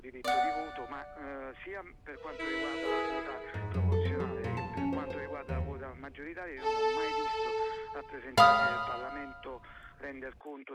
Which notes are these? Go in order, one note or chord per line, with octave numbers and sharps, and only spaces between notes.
D5 F#5
A#4 B4 E5
E4
G#4
G#2
F#2
A4
C4
G3
A#2
A5
C#4
C5
C5
D#2
A4
F5 B5 D#6